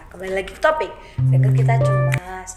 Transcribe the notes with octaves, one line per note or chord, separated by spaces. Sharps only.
C3
D5